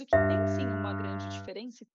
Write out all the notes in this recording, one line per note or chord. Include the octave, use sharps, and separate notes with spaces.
G2 E5